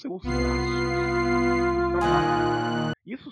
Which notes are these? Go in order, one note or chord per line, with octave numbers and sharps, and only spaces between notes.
C2 B3 F4 C7
A#2 D#3 G#4 C5 D#5 F#6